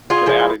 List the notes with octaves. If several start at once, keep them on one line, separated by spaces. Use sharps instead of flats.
F4 G#4
F3 G#3 E4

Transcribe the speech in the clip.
creare